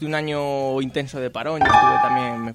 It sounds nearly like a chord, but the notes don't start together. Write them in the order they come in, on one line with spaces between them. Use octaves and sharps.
G5 A6 D6 G#5